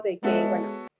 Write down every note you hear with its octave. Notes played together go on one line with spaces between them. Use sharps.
G#3 B3 F#4 A4 C#5 E5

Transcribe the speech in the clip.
de que, bueno,